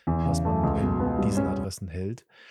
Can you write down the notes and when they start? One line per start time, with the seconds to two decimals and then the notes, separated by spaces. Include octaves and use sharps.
0.07 E2
0.25 C#3
0.45 A3
0.63 C#2
0.81 B2
1.00 B3
1.19 G3
1.37 C#4